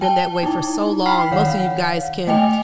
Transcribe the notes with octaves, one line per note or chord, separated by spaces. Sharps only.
G5 A5 G7
D#4 E4
G5 B5 F6 B6 C7
D#3 C#5 F5 F#5
A3 D#5 G5 G#5 F7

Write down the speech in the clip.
been that way for so long. Most of you guys can